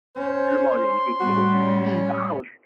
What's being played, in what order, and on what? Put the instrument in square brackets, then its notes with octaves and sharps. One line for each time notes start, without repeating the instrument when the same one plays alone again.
[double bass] C#4 [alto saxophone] C5
[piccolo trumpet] C6
[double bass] A2 [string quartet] G3 [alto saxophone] F#4
[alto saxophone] C#4